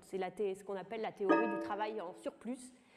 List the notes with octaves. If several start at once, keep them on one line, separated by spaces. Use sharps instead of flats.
E4 A4 D5 F5 A#5